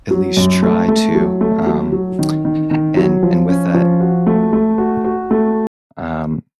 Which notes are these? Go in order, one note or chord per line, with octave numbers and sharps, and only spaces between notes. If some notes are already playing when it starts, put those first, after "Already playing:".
F#3
F#2
A3
A3
F#3
A3
F#3
F#3
D#3
D#3
D#3
F#3
F3
C#4
F3
F#4
A3
A3
F#4
F#4
A3